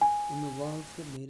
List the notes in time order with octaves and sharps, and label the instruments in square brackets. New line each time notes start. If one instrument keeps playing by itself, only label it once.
[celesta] G#5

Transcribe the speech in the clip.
in the love that made